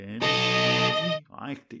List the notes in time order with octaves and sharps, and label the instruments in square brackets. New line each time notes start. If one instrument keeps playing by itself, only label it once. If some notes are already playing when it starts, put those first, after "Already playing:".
[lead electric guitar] B1 A4 [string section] D#5